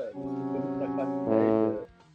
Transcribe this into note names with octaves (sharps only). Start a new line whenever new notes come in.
C3 F#3 C#4
A2